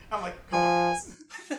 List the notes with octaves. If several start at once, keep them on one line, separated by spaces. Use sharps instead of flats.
F3 G#5